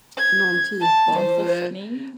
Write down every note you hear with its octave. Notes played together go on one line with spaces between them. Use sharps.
G#6
A5
C5